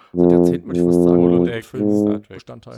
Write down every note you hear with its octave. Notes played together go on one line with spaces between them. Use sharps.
F2
F2
G#2